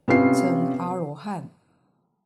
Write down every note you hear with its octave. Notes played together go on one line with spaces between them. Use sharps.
C3 B3 C#4 F4 C7